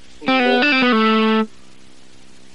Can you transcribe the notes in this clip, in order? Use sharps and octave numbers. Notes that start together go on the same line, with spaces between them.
C4
B3
D4
C4
B3
A3